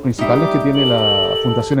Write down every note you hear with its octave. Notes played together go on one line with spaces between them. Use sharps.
G3 D#4 G4 E5 D6
G4 A4 A#4 F#7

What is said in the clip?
principales que tiene la Fundación